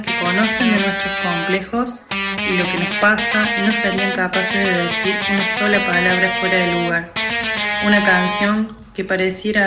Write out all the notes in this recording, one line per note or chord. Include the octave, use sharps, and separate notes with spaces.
A#3
A#3
A3
F#3
G3
G3
G#3
G3
F#3
G3
G#3
A#3
B3
A#3
A#3
B3
A3
A#3
B3
A#3
A3
G#3
G3
A3
B3
B3
B3
A#3
A3
A#3
A3
G#3